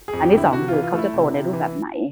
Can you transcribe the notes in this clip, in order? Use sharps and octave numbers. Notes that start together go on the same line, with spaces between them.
G#4
F2
G4
D3 E4
C3 F#4
E3 F4
F4
A3 E4
C3
C3
E3